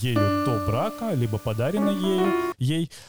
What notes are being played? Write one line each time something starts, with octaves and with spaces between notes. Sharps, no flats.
D4
C#4
D4
E4
F#4
F4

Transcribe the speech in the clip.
ею до брака, либо подарена ею, ей.